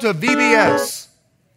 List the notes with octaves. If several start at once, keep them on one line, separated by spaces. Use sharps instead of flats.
D4 A4
B3 G#4 C#5